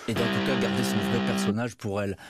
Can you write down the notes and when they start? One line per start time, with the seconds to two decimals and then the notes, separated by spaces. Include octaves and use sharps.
0.17 G3 E4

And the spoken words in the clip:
et d'en tout cas garder son vrai personnage pour elle.